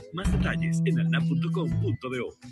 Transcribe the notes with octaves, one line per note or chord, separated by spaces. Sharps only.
E3
D3
E3
A2